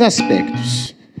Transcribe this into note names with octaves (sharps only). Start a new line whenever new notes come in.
A#3 D4 B4 G#5
B2